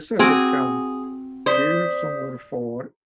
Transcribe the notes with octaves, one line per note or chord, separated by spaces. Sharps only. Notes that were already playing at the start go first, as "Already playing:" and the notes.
C4 F#4 G#4 D6
C5 D5 D#6 B6